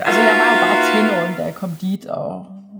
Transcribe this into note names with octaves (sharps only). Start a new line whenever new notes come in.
A#3 D#4 F4 F#4 B4 E5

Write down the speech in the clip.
Altså, jeg var jo bare 10 år, da jeg kom dit, og